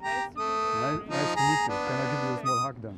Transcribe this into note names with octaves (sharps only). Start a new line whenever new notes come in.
G4 A#5
A3 D#6
F3 D#4
G#4 A#5
B3 D4
D#6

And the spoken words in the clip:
Nice to meet you. Nice, Henry. nice to meet you. Have Can I give you a day. small hug then?